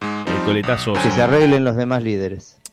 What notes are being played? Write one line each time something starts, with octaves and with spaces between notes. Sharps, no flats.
G#2 G#3
F3 G3 C4 D#4
B1 D#6
F#2 D3 F#3 C5 G5 G#5
G5